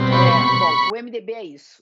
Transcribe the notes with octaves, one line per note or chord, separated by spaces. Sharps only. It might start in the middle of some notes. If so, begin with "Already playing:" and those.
Already playing: B2 G3 C4
B5 C#6